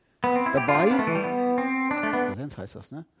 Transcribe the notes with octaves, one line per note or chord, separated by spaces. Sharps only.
B3
C4
E4
G4
F4
C4
D4
B3
A3
E3
G3
B3
C4
D4
A3
B3